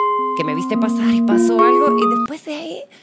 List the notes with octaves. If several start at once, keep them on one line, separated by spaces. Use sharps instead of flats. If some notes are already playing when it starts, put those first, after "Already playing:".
Already playing: G#4 C6
C4
C4
A#3
A#3
F4
G#4 C#6
A#3
D#6